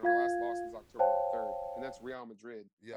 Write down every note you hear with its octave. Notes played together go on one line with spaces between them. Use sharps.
F4 F5 G#6
C5 C#5 F5 G5 A5